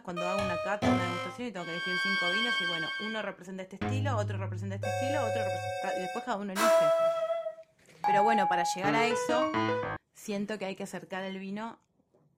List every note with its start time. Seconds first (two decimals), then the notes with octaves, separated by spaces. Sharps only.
0.17 D#5
0.39 G#5 C#6
0.82 A2 A3 B3 C4
1.63 C#6 G6
3.81 G#2
4.83 C5 C#5 F#5
6.56 E5
8.04 G#5
8.84 D3
8.97 A4
9.10 B4
9.29 D#4
9.42 C#6
9.54 A2
9.68 B4
9.83 G#1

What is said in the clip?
cuando hago una cata, una degustación y tengo que elegir cinco vinos y bueno, uno representa este estilo, otro representa este estilo, otro representa, y después cada uno elige. Pero bueno, para llegar a eso, siento que hay que acercar el vino